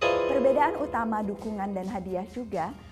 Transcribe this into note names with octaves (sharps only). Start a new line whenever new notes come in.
E3 F3 D#4 G#4 D5 D#5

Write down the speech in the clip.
Perbedaan utama dukungan dan hadiah juga